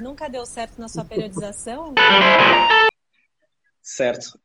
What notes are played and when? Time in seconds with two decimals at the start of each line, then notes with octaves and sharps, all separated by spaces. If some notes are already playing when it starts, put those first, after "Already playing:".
1.97 A4 B4
2.10 G3
2.21 E4 C5
2.39 C2 A#2
2.53 A#5
2.70 A4